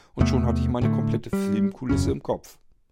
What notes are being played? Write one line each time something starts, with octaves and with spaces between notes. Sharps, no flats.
E2 C3 A3 B3
A2 D3 A3
G3
E1 F#2 C#3 C#4